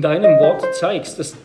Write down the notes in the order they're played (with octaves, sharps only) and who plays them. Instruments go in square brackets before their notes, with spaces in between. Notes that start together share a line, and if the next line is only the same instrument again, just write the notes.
[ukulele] D#5
G4
C5